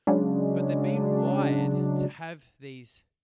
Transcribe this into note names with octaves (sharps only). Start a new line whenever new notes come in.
C#3 F#3 G#3 D4